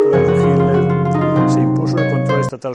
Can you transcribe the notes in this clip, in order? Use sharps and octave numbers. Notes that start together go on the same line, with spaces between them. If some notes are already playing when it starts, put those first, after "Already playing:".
Already playing: D#4 G#4 A#4
F#2 C#3 F3 C4 C#5
F#4
F4 F#4
F4
F#4
F4
F4
D#4
F4
C3 F#3 C4 C5
C#5
C5